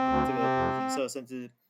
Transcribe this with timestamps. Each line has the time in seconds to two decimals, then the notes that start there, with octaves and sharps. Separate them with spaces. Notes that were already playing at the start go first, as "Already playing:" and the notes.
Already playing: C4
0.09 D2
0.25 C3
0.41 C3
0.57 F2